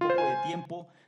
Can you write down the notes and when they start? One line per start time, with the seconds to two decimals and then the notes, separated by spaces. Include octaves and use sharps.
0.01 F4
0.10 C5
0.18 G#5